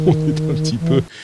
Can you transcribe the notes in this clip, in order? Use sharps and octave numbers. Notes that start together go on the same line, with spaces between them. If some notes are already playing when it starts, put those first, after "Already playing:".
Already playing: D#3
E3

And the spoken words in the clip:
monde est un petit peu,